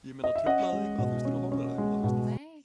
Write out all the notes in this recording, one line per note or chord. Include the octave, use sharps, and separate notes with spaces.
D#5
E5
C#4 D#5 F#5
G#3
B2
C#4
C#4
G#3
B2